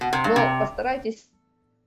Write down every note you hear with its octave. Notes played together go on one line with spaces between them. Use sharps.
B2
C3
G2
C3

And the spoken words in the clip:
Но постарайтесь